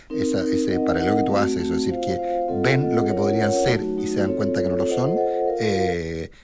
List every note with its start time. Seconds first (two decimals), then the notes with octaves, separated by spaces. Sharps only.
0.10 C4 D#4 A#4
0.40 C4 D#4 A#4
0.69 C4 D#4 A#4 D#5 F#5
0.99 C4 D#4 A#4 D#5 F#5
1.29 A3 C4 F#4
1.59 A3 C4 F#4
1.88 F4 C5 F5
2.18 F4 C5 F5
2.48 C4 F4 A4 D#5 F#5
2.78 C4 F4 A4 D#5 F#5
3.07 C#4 F4 A#4 C#5 F#5
3.37 C#4 F4 A#4 C#5 F#5
3.67 F#3 A3 D#4 F#4
3.97 F#3 A3 D#4 F#4
4.27 C4 F4 A4 C#5
4.56 C4 F4 A4 C#5
4.86 F4 A4 C5 D#5 F#5
5.17 F4 A4 C5 D#5 F#5
5.46 F4 A#4 F5
5.76 F4 A#4 F5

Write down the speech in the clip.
esa- ese paralelo que tú haces, es decir, que ven lo que podrían ser y se dan cuenta que no lo son, eh,